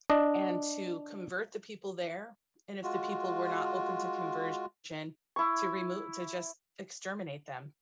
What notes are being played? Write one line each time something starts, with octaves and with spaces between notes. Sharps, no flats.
D4 D#5
G#3 F4 F#4
E4 C#6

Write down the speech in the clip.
and to convert the people there. And if the people were not open to conversion, to remove, to just exterminate them.